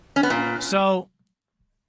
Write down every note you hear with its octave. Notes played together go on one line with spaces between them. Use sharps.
C#4
B3
A#2